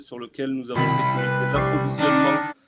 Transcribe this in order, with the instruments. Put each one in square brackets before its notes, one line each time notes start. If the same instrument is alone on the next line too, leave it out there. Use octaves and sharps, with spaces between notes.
[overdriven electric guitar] C2 [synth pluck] B2 D#3 C4 [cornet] B5
[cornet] B4
[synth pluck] A#1 C#6 C7 [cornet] G3
[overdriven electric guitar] D#3 [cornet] D4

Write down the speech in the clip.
sur lequel nous avons sécurisé l'approvisionnement